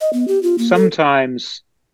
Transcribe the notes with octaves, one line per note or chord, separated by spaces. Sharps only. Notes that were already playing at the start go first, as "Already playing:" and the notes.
D#5
B3
G4
F4
A#3
A4